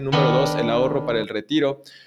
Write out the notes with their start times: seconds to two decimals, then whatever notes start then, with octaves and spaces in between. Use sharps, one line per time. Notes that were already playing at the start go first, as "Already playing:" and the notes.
0.12 D#3 B3 D4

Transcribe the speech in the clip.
Número dos, el ahorro para el retiro.